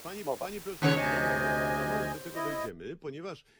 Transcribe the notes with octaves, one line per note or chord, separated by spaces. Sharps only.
D#2 C#3 C#5
D2 C3 D#5 G#5
E4 D#5